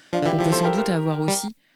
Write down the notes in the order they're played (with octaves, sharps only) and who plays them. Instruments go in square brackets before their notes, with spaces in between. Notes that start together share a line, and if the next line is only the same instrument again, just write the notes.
[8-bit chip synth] F3 [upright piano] D4 F4
[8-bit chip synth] D3
[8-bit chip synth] E3 [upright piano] E4 G4
[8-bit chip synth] F3 [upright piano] E4 G4
[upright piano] A4 C5
G4 A#4
G4 A#4
[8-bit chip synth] G3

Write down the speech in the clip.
qu'on peut sans doute avoir aussi